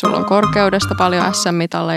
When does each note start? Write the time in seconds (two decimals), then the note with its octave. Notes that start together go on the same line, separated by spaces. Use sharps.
0.05 G#3 C6 D#6
0.43 G#1 C6 D#6
0.82 G2 D6 F6
1.00 D6 F6
1.20 G#3 C6 D#6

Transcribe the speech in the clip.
sulla on korkeudesta paljon SM-mitalle